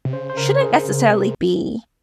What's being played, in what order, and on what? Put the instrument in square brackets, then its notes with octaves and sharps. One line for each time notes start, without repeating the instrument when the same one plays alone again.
[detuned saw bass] C3
[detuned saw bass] C#3 [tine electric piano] C5
[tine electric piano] C5
A#4
G#4
[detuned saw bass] C3